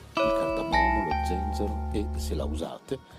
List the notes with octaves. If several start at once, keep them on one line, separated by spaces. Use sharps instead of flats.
E4 C#5 D6
B1 G#5 A5 A#6
D2 G5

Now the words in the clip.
il cardamomo, lo zenzero e, se la usate,